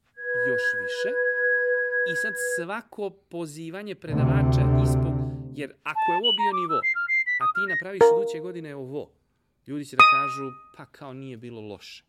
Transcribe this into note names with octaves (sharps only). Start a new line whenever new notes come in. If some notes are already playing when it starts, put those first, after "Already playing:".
B4 G#6
D2 C3
A5
F#7
A#5
D6
E6
C7
F6
C7
B6
D#6
F6
A#6
A#4
D#6